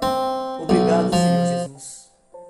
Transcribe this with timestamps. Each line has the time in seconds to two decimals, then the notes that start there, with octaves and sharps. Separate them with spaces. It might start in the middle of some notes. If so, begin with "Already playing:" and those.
0.02 C4
0.69 B1
1.12 F3